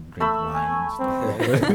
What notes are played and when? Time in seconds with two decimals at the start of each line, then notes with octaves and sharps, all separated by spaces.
0.20 A3 B5 E6
0.55 G#5
0.99 C4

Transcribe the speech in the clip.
drink wine and stuff.